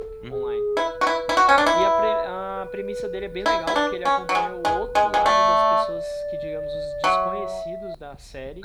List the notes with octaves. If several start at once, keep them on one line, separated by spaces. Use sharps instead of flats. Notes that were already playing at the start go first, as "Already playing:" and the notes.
Already playing: A4
G#4
E4 B4
F#4
E4
E4
F#4
C#4
D4
E4
B4
E4
E4
D4
C#4
F#3
G#3
G#3
G#3
G#3
A3 D5
F#3 E5